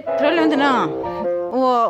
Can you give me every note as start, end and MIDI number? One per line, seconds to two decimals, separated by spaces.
0.07 0.32 49
0.07 0.32 60
0.07 0.32 68
0.07 0.32 71
0.07 0.32 76
0.37 0.49 42
0.37 0.49 45
0.37 0.49 57
0.54 0.73 46
0.54 0.73 50
0.54 0.73 51
0.54 0.73 55
0.54 0.73 58
0.54 0.73 59
0.76 1.01 36
1.04 1.21 53
1.04 1.21 74
1.04 1.21 82
1.24 1.49 53